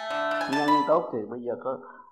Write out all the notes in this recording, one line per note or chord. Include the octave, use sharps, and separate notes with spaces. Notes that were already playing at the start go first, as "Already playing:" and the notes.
Already playing: A3 G#5
D3
D4
G#5
D3 A5
B5